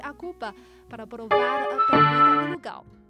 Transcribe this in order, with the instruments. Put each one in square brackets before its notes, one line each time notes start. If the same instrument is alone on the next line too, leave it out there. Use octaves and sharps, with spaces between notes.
[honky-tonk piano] G#4 D5
[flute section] E6
[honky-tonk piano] D3 D4